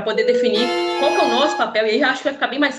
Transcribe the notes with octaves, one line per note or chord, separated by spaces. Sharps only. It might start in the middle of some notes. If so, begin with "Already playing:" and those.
B4
F4 A4 F5
G#5